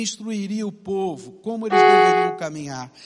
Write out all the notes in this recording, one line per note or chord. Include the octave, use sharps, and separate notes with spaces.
F#4 G#4